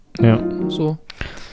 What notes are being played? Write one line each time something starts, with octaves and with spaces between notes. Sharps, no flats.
F#2 F4
D#4
F4
D#3 F#3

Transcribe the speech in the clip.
Ja. So.